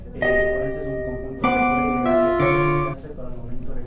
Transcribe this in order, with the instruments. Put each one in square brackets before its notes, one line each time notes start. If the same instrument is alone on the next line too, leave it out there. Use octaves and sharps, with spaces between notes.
[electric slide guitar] G4 D#5
[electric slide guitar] B3 C5 F#5 [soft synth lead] D6
[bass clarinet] F4 [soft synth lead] E5
[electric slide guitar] D3 C#5 [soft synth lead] D6